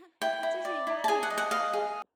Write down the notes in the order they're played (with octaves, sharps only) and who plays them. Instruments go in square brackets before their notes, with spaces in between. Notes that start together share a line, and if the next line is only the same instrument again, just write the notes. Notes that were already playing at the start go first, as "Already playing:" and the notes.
[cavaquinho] E4 G5
E4
D5
E4
A5
G#4 G#5
F#5
D#5
F#5
D#5 F5
G#4